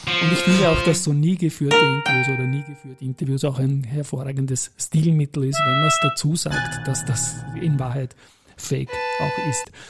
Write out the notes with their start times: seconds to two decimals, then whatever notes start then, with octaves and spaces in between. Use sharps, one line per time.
0.07 F3
1.71 A#4
2.06 G5
5.53 E5
6.50 A#1 B2 D#3 G#5 F#6 A6
8.88 B4 A5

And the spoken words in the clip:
Und ich finde auch, dass so nie geführte Interviews oder nie geführte Interviews auch ein hervorragendes Stilmittel ist, wenn man es dazu sagt, dass das in Wahrheit Fake auch ist.